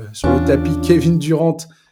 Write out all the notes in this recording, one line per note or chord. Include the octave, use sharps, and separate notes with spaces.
E2 C#4 D4 F4